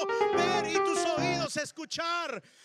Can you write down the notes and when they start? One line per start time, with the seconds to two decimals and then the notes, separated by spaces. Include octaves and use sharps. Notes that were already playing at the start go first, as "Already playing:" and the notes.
Already playing: G4
0.09 A#4
0.21 G#4
0.33 C2 C3 F3 G#3 G4
0.46 G4
0.54 G#4
0.75 G4
0.96 F4
1.17 C#2 C#3 E3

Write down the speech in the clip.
ver y tus oídos escuchar.